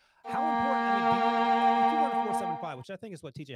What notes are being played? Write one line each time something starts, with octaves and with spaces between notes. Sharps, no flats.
A#3 G5